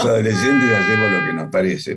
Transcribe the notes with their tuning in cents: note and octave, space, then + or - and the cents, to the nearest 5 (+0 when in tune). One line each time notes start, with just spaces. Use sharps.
G4 +45